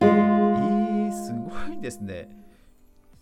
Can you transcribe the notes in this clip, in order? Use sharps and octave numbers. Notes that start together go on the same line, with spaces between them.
G#3 F4